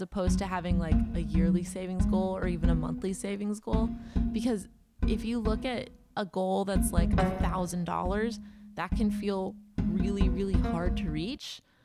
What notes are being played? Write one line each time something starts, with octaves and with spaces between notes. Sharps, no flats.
F#3
F#3
A#3
G#3
F#3
G#3
A#3
B3
A#3
A#3
A#3
B3
A#3
G#3
E3
F#3
E3
G#3
G#3
G#3
A#3
B3
B3
A#3
G#3
A#3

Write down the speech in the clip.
opposed to having like a yearly savings goal or even a monthly savings goal. Because if you look at a goal that's like a thousand dollars, that can feel really, really hard to reach.